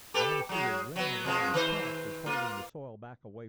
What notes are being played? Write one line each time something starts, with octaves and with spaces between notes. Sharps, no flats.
G4 A4 B4
F#3 G#3
F#3 B3
F2 F3 G#3
D#3 B4 C5
A#3 F4